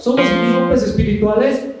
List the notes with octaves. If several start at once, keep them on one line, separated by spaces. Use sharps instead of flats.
F3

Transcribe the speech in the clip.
somos miopes espirituales,